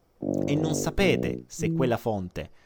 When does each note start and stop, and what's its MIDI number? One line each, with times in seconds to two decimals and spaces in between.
0.22 0.89 31
0.98 1.35 35
1.59 1.85 52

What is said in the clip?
E non sapete se quella fonte